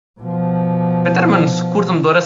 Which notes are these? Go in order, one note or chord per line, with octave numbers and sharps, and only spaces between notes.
B2 F3